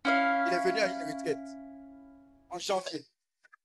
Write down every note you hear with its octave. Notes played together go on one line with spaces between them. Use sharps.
C#4 E4 F5